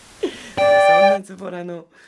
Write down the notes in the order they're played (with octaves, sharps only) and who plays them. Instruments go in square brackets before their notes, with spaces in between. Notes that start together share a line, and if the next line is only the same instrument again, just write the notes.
[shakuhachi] D5 [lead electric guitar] G5